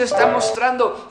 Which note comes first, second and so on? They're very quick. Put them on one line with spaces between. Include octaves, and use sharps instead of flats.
D5 G5 C#5 A4 E5